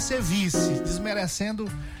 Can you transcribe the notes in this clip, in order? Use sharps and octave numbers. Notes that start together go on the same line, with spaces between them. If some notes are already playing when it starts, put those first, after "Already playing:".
Already playing: A#3 C#4
F3 C4 D#4 F#4